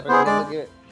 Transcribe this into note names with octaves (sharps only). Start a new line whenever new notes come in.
B3 E4 G#4 C5
G#3 D5